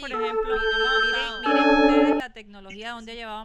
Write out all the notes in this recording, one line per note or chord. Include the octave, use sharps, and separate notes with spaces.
A4
G6
C#4 D4 A4 G#5